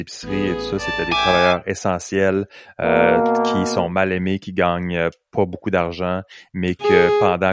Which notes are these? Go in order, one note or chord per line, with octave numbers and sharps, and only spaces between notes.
A1 B3 G#4
D5 A5
E5 G5 G#5 D6
B2 A#3
G#4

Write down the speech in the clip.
épiceries et tout ça, c'était des travailleurs essentiels euh, qui sont mal aimés, qui gagnent pas beaucoup d'argent, mais que pendant